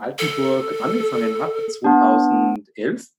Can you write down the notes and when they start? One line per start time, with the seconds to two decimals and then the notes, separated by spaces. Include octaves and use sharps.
0.18 A4
1.84 B3 D4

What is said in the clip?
Altenburg angefangen habe, 2011,